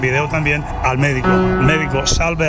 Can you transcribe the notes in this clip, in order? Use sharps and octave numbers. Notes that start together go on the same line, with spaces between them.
A5
F#3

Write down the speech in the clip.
video también al médico. Médico, salve